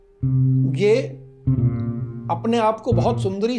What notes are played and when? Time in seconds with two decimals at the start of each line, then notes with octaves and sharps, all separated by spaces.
0.23 C3
1.47 C3
1.58 A#2
2.92 A#2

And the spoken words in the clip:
ये अपने आप को बहुत सुंदरी